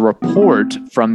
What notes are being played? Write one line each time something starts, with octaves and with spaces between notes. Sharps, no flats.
B3
E4
A3
C4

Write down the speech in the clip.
report from